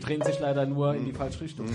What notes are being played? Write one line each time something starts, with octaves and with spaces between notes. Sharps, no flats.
D#5
C#5